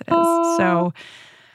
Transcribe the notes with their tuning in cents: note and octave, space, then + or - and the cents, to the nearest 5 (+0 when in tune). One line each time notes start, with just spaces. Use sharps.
E4 +35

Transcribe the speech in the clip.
it is. So